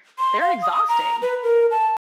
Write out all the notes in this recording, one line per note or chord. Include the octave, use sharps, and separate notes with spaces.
C6
F5
D#6
A#5
B4
A#4
A5